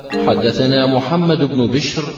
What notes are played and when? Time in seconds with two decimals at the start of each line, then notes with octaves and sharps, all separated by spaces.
0.10 G3 G#3 D4 G#4 A#4 F5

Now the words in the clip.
حدثنا محمد بن بشر